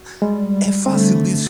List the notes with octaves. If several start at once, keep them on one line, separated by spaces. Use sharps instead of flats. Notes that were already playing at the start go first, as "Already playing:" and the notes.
G3 G#3
D3 A3 C4